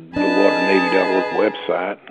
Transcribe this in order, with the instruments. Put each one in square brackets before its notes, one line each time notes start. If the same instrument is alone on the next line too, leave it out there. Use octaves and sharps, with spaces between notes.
[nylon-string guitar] D4 [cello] G#4 B4 [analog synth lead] D#5 [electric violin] A5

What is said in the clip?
BlueWaterNavy.org website,